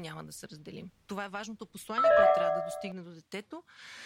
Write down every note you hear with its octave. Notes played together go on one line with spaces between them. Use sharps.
E6
E5
D5
D6
F#5